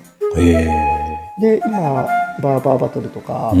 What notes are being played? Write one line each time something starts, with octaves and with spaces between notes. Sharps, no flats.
G#4
A4
E5
G#5
F5
G#5
G#5
F5
F5